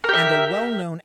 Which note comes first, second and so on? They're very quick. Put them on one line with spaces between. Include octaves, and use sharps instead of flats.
A#4 G4 E5